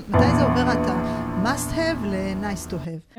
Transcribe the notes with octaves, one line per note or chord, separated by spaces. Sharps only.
A#1 E2 B3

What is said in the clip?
מתי זה עובר את ה-must have ל-nice to have?